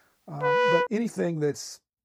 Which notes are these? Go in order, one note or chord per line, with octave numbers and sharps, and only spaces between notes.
B4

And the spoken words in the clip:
Um, but anything that's